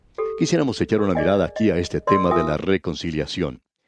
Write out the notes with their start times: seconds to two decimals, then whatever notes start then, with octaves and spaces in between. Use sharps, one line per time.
0.18 G4 A4
0.98 A#4
1.15 G#4 D5 D#5 G#5
1.56 D#5
2.07 A#4 D5 D#5 C6
2.31 F4 A#4 E5 G#5 D#6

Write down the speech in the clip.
Quisiéramos echar una mirada aquí a este tema de la reconciliación.